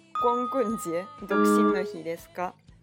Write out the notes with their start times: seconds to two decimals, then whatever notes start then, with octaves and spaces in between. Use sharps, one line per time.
0.15 D#6
1.31 G#3 D#4 G#4 D6 F6 G#6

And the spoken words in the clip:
光棍節独身の日ですか